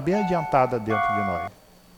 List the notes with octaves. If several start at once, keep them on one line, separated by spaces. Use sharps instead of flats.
F#5 A5
F5 F#5 C#6 D6 F#6